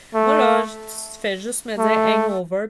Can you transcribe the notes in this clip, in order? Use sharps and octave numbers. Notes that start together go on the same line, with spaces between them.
A3
A3